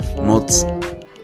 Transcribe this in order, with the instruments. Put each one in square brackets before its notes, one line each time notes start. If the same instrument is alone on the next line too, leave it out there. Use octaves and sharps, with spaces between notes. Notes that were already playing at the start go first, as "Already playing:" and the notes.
Already playing: [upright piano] G#1 G#2 G3 C4
[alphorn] C#3
F3